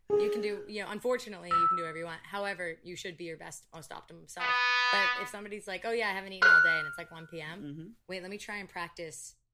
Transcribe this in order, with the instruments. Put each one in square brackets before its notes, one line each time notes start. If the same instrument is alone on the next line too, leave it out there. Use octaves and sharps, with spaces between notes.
[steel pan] G#4
[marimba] E6
[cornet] B3
[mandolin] F6 F#6